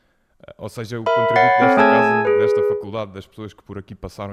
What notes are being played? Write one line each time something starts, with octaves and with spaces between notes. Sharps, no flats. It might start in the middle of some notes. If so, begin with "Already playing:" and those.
A#4 E5 B5
C#5 F#5 B5 A6 C7
C4 A4 C#5
A3 G#4 G#5 A5 E6 G#6
G#4 B4